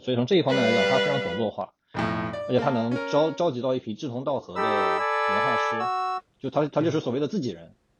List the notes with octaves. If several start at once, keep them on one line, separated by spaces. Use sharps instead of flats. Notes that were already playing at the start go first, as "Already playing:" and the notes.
G3 B4 F5
B1 F2 A2
D5
A#3 A5
C#4 A#4
D#4 G4 A4 B5 E6
A4 D5 G#5
F#4 E6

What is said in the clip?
所以从这一方面来讲，他非常懂作画，而且他能召召集到一批志同道合的。原画师，就他他就是所谓的自己人，